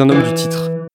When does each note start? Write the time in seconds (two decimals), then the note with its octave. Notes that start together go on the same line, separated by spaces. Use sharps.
0.12 E3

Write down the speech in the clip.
un homme du titre.